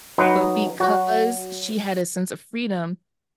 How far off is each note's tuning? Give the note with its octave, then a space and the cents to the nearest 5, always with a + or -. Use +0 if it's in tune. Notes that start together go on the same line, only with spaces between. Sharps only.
F#3 +0 D#4 +0 B4 +0
F#3 +15 F#4 +0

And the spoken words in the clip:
But because she had a sense of freedom